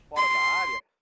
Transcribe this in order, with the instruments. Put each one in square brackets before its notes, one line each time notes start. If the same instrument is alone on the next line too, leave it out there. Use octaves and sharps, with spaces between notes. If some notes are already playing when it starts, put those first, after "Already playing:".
[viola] C6